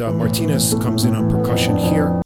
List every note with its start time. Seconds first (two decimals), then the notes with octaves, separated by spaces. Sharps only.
0.07 E3
0.24 A2
0.39 E3
0.55 A2
0.72 A3
0.87 A2
1.03 A2
1.19 E3
1.35 B3
1.51 F2
1.67 D4
1.83 F2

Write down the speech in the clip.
uh, Martinez comes in on percussion here,